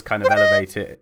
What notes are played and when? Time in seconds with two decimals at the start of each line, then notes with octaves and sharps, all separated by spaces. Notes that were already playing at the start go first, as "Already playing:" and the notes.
0.23 C5
0.29 G5
0.35 D#5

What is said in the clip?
kind of elevate it